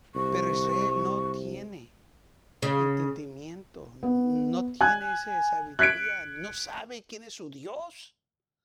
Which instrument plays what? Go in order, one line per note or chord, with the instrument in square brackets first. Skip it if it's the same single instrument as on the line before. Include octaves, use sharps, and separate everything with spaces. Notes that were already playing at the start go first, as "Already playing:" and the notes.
[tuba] C2 [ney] C#6
[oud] C#3
[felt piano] B3
G#5 F#6 G#6
F#6 G#6 B6 C#7 D7